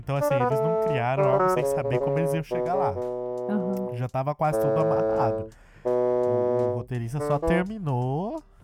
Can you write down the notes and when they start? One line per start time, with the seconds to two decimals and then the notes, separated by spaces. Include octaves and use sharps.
0.21 D4
0.30 C#4
0.40 B3
0.50 A3
1.17 G3
1.32 G3
1.39 F#3
1.56 B2
1.62 C#3
1.84 C#3
1.92 B2
2.00 C#3
2.51 B2
2.73 C#3
2.96 B2
4.52 A2
5.86 B2
7.19 D3
7.42 E3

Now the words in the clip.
Então, assim, eles não criaram algo sem saber como eles iam chegar lá. Aham. Já tava quase tudo amarrado. O, o roteirista só terminou.